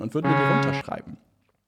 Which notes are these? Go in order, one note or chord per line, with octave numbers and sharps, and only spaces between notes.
C#3 C#4